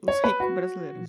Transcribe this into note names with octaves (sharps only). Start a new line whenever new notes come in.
C#5
B4
F#4